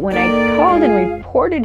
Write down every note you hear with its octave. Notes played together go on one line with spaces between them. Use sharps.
D#3 A#3 A4 D5
G#3 F4 G#4 F5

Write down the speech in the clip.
when I called and reported